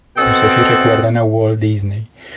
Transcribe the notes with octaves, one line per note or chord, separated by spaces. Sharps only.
B2 C4 A4 D#5 F#5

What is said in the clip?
no sé si recuerdan a Walt Disney,